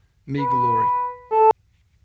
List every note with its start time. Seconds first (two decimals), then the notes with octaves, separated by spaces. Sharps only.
0.39 B4
1.31 A4